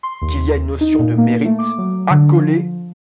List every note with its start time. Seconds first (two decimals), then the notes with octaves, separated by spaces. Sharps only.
0.03 C6
0.21 D#2
0.81 D#4
0.99 A#2
1.18 A#3
1.45 A3
1.59 D6
1.78 F#3
2.10 D3
2.33 F3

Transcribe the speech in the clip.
qu'il y a une notion de mérite accolée